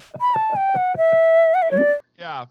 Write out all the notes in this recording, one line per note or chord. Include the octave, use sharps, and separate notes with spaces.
B5
A5
G5
F#5
E5
F#5
E5
C#5
D5